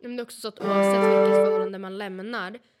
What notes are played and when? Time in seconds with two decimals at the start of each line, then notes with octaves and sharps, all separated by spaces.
0.62 G3 D5
1.01 A4